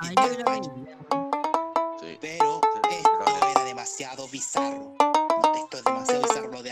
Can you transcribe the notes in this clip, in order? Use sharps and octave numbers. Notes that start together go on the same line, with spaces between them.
C4
B3
C4
C#4
D4
D#4
E4
E4
A4
A4
G#4
A4
G#4
G4
G4
C#4
D4
D#4
E4
D#4
C4
B3
A#3
A3